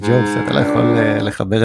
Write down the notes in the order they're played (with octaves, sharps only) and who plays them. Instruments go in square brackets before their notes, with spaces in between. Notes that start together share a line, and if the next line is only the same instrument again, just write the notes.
[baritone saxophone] G#2
C#2
[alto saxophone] D4